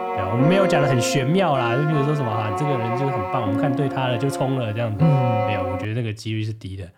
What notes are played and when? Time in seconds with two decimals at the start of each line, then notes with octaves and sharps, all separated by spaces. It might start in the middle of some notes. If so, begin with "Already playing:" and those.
Already playing: F#3 A#3
0.39 C4 F4
1.55 F4
1.93 A3
2.31 F#3
3.46 F3 C#4
4.99 F#3 C4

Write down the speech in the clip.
对啊，我们没有讲的很玄妙啦，就比如说什么哈，这个人就是很棒，我们看对他了就冲了这样子。嗯，没有，我觉得那个几率是低的。